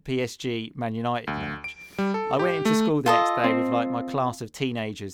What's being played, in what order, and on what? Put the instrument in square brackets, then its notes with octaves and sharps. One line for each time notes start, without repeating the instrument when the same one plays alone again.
[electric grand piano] D2
D7
G3
A4
G4
A3
[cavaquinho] F4 A4 D#5
[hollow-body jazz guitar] C4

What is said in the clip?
psg man united match I went into school the next day with like my class of teenagers.